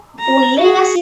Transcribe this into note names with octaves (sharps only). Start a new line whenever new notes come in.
A#5
F#4 G#4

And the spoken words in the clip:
un legacy